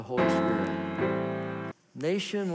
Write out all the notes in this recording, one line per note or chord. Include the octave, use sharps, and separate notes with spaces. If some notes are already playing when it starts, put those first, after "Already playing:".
F#2 E3 A3 C4 E4
A2 E3 G3 C4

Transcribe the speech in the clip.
Holy Spirit. Nation,